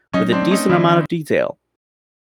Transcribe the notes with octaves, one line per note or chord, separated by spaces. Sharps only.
F#3 C#4 D#4
C4 D4
A3
C#4 D#4
D#3 D4 E4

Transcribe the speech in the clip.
with a decent amount of detail.